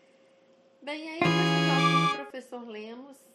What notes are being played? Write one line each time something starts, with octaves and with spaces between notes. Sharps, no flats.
E3 C#4 F4 G#4
D6